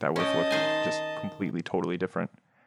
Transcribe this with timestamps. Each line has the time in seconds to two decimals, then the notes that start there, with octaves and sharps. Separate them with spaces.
0.16 C#4 G4 D#5 A5
0.51 D#3 C5 G#5